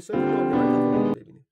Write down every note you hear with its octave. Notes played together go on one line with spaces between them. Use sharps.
D3 G3 C4 F4
B2 B3 D4 G4
D#3 G#3 B3